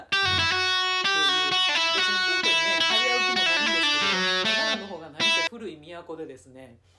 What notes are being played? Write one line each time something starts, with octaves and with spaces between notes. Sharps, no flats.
G4
F#4
E4
F#4
G4
F#4
F#4
D4
E4
F#4
E4
E4
F#4
F#4
E4
D4
E4
D4
G3
F#3
A3
E4